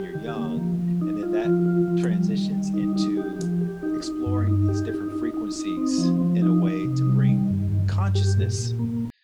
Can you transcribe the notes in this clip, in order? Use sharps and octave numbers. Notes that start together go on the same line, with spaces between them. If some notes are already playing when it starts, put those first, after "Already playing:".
Already playing: G4
D#3
A#3
F3
F3
D#4
F4
F3
F4
F3
G3
D#3
G3
D#4
D#4
G4
F3
G4
D#4
D#4
G2
D#4
G4
D#4
D#4
D#4
D#4
C4
F3
F3
D#4
D#4
C3
G3
D#3
G2
G2
G2
G4
A#2
A#2
A#3